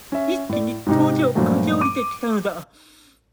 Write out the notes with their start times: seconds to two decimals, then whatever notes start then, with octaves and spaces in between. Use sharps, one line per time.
0.12 C#4 E5
0.49 A2 D5
0.86 G#2 C3 D#4
1.35 G2 A#2 F3 F#3 A3
1.81 D6 D#7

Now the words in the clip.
一気に峠を駆け下りてきたのだ。